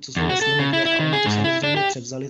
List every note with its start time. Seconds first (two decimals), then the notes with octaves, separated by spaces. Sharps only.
0.16 E2
0.29 F#4
0.42 A4
0.59 C#3
0.73 E4
0.85 E4
1.00 D#3
1.13 G#4
1.26 G#2
1.44 E4
1.64 D4
1.77 G4